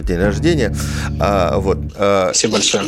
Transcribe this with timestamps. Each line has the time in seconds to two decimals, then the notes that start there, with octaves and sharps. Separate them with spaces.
0.24 D2 G#2 C#3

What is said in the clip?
день рождения. А, вот. А, Спасибо большое.